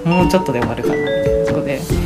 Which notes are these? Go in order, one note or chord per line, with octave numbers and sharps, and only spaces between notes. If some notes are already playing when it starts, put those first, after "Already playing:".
A#5
B6
C#5